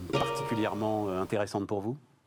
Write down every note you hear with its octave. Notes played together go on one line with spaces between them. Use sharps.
A#4 D5 D#5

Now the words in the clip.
particulièrement intéressante pour vous?